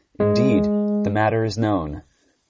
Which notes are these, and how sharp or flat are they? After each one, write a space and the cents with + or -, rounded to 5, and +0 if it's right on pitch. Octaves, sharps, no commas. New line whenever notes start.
G#3 -5